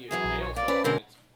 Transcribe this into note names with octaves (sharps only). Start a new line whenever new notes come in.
F#2 E3 F#3 G#4
A#1
C#5
A#3 D5
C4 C#4 B4 B5
B2 D3 G#3 C4 A#4